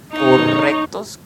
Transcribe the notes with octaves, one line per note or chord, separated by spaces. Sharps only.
D#4 C#5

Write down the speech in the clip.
correctos.